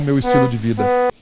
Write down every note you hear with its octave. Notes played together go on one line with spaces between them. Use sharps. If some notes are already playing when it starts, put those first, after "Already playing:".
B3
B3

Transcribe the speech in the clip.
meu estilo de vida,